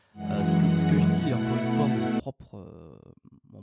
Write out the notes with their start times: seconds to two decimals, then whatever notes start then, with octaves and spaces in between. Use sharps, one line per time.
0.12 F#2 E3 G#3 F#5
1.07 B2 A3 E4